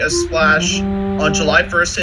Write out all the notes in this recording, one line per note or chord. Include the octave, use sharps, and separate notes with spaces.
F4
G3
F3
G3